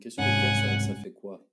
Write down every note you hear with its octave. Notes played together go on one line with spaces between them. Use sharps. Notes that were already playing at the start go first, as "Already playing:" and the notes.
C2 G#2 C#4 F#5 G#5